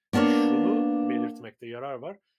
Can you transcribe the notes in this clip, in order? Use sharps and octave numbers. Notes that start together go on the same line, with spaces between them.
A#3 B3 D4 A#4 C#5